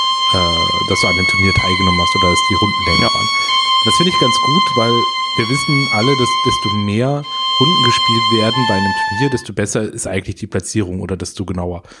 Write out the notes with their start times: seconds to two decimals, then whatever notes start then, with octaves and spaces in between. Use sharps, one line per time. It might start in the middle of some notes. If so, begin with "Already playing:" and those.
Already playing: C6
0.94 C#6
1.58 C6
2.85 C#6
3.48 C6
4.12 C6
4.75 C6
5.39 C#6
6.02 C6
7.29 C6
8.56 A5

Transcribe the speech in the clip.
äh, dass du an dem Turnier teilgenommen hast oder dass die Runden länger ja. waren. Das finde ich ganz gut, weil wir wissen alle, dass desto mehr Runden gespielt werden bei einem Turnier, desto besser ist eigentlich die Platzierung oder desto genauer.